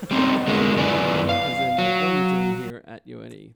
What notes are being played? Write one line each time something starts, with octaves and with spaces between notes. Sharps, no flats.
G3 C4 C#4 D#4
D3 G#3 A#3
F#2 B3 E4 B4 D5 G#5
F5
F#3